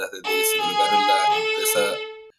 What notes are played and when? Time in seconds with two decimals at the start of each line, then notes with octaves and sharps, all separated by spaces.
0.25 A4
0.61 G#4
1.32 A4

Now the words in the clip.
desde que se colocaron la empresa